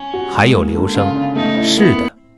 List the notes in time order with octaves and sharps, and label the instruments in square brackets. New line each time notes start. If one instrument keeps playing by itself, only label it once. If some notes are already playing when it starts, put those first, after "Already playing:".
Already playing: [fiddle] C#4
[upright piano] F#4
G#3
A#3
D3
[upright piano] C#3 [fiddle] F4
[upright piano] C#3
[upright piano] A3 [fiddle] D#4
[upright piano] E4
[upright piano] A#3 [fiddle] B3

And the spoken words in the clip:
还有留声，是的，